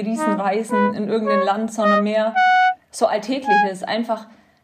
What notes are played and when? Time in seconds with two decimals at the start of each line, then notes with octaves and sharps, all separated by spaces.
0.17 D#4
0.71 B4
1.27 C#5
1.82 D#5
2.36 F#5
3.47 G#5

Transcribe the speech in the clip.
Riesenreisen in irgendein Land, sondern mehr so Alltägliches. Einfach,